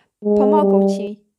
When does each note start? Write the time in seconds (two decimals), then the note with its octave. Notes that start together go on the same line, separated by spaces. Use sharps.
0.24 G#3
0.61 G3